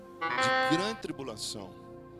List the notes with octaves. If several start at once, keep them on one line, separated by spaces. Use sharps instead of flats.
E3
B2
C4